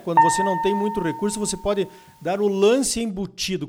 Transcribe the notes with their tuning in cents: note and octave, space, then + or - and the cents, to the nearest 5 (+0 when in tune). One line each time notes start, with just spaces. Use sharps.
A#5 -40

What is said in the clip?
Quando você não tem muito recurso, você pode dar o lance embutido.